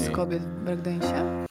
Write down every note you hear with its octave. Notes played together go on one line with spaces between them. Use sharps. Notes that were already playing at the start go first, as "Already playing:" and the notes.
Already playing: F2 D#3 C4 F4
F2 F3 C4 F4